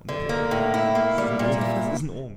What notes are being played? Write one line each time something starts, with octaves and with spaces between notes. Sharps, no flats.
D3
A#3
A2
E4
A#3
G3
A#2
E4